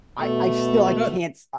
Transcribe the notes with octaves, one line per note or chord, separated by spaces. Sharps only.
B2 A3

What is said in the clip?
I I still I good. can't